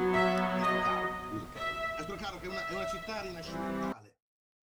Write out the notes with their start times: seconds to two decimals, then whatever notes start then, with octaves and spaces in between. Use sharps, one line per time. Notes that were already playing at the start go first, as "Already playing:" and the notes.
Already playing: F#3 B3
0.14 E5
0.61 D#5
1.55 E5
2.49 E5
3.42 E3 G3 C4